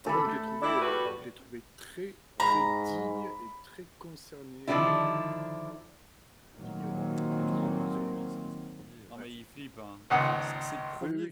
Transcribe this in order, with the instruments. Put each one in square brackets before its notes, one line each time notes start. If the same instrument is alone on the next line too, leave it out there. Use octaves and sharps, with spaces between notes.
[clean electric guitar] D3 [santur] A4 B5
[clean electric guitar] A3
[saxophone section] E4 [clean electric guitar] G4 D5
[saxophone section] E2 F#4 B4
[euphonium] G#2 [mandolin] A#5 [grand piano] B5
[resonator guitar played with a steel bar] D3 D#3 F3 G#3 D4 E4
[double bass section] A#2 D#3 F#3 A#3 C4
[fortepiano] G#1 C#2 A#2 F#5 D#6